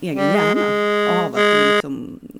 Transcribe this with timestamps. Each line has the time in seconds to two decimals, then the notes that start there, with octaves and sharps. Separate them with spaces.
0.15 G3
0.35 G#3
0.55 G#3
1.35 G#3